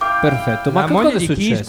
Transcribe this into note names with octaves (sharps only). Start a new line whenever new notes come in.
E4 F5 G5 D6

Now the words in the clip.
Perfetto. La Ma che moglie cosa è di chi, successo?